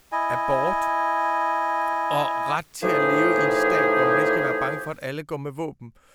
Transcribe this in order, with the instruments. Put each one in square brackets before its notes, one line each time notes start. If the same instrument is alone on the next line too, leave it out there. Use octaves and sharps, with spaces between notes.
[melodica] E4 D#5 G#5
[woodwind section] A2 E3 F3 D#4 G4 G#4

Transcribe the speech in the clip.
abort og ret til at leve i en stat, hvor man ikke skal være bange for, at alle går med våben